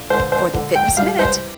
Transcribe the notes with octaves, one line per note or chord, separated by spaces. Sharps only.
D3 C5
C5
D3
G5
G3 F5
C5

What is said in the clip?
For the Fitness Minute,